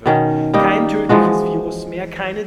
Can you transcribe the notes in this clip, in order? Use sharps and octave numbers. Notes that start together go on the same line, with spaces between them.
B2 D#3 C#4
G3 A#3 D#4
E3 F3 G#3 F#4